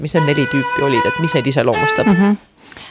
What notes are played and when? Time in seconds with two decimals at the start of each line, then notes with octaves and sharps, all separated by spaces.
0.16 B4
0.94 B4
1.73 A4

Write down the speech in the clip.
mis need neli tüüpi olid, et mis neid iseloomustab mm? -hmm.